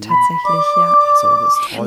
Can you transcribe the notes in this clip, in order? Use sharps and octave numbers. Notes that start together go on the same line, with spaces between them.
B5
D5 D6